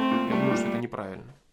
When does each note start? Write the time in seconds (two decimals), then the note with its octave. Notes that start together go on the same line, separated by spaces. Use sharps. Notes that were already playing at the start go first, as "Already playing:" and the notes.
Already playing: A3 C4
0.11 A#2
0.31 G3 A3
0.51 A#2